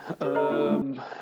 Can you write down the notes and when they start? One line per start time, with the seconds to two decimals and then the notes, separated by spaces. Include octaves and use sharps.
0.23 C#4 G4 B4
0.35 A4 D#5 A#5
0.50 A#3 D#4 F4 A4 E5
0.66 G#3 A3 D4